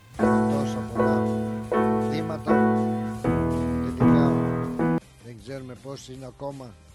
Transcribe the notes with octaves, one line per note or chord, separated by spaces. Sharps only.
A2 A3 F#4 B4
A2 A3 F#4 B4
A2 A3 F#4 B4
A2 A3 F#4 B4
E1 E2 E3 B3
E1 E2 E3 B3
E3 B3